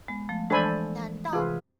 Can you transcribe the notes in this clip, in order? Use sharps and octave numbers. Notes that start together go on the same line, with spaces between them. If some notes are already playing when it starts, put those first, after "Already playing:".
G#3 B3
F3 A3
E3 G#3 D4 A4 C5 G#5 B5
C3 E3 F4 G#4 B4